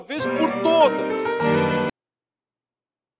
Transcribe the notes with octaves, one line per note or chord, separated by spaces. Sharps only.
B2 G3 A#3 C5
C#5
D5
G3 C4 D#4 A#4
A4
A#4
F#2 D#3 G3 A#3 D4 A#4
B4
B4